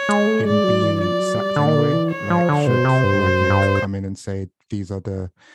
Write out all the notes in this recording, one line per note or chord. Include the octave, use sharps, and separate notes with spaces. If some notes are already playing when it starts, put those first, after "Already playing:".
Already playing: C#5
G#3
A3
G#3 D5
F#3
E3
F3 D5
F#3
G3
D3
D#3
D3
E3
C#5
F3
D3
B2 C5
C3
G2
F#2
G2